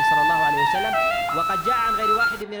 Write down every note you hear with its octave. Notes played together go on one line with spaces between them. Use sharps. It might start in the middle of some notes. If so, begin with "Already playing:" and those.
Already playing: A5
A#5
A5
G5
E5
F5
E6
E6
E6
F6